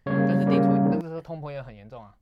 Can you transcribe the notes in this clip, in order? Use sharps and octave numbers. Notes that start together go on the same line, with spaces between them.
C#3 G3 A#3 C#5
C#3 G3 A#3
D#3